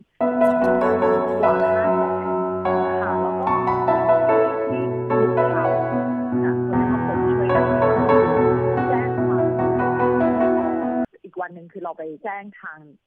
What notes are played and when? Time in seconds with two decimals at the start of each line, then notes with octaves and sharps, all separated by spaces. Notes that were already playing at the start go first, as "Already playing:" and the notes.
0.20 B3 B4 E5
0.41 B4 E5
0.61 F#2 F#4 B4
0.81 A4 C#5
1.02 F#2 A4 C#5
1.43 F#2 B4 E5
1.84 F#2
2.25 F#2
2.65 F#2 C#5 F#5
3.06 F#2
3.47 B2 A5 C#6
3.67 F#5 B5
3.88 E4 E5 A5
4.08 B4 E5
4.29 E4 A4 C#5
4.69 B2
5.10 B2 A4 C#5
5.37 B4 E5
5.51 E4
5.64 C#5 F#5
5.92 B3
6.32 B2
6.73 E2
7.14 B2
7.49 C#5
7.54 E2 B4 E5
7.82 A4 C#5
7.96 E2
8.09 A4 C#5
8.36 B2 A4 C#5
8.77 B2 F#4
9.17 B2 E4
9.38 E4
9.59 E2 F#4
9.79 F#4 B4
9.99 B3 F#4 B4
10.20 E4
10.40 E4 F#4
10.61 E4
10.81 B3